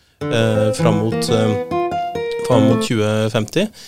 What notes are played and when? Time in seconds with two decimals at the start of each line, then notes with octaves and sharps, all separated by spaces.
0.21 D3
0.40 B4
0.55 C4
0.79 E3
1.12 A#3
1.28 B3
1.71 F4
1.91 F5
2.15 A#4
2.52 C3
2.70 A3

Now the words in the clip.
eh, fram mot eh, fram mot 2050.